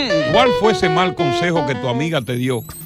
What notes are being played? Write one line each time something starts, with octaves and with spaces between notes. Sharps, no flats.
D5
D#5
D5
B4
F#4
F#4
F4
D4
B3
A#3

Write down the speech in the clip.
¿Cuál fue ese mal consejo que tu amiga te dio